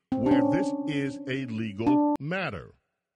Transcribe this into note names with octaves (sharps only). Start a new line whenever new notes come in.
C4
D4
C#4
D4